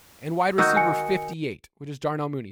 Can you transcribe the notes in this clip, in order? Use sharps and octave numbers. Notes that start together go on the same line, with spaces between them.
D#3 D#4 F#4 E6 G6
G#5 C#7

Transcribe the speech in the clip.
and wide receiver 58, which is Darnell Mooney.